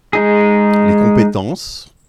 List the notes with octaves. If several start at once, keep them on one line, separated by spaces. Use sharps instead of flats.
G#3 D#4 G#4